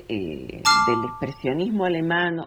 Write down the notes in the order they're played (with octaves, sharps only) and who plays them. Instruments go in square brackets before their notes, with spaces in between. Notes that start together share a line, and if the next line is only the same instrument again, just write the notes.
[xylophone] A5 D6 F6 C7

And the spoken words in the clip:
eh, del expresionismo alemán,